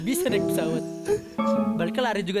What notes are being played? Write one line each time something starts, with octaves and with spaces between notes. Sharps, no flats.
E3 G3
A3 C#5 D6
G#3 A3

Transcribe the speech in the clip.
bisa naik pesawat. Balik lari juga